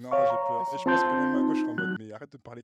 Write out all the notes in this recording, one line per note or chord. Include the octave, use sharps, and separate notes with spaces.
C#5 F5 C#6
A#5
C4 F4 A5 C6 G6
D#4
F#3 F#6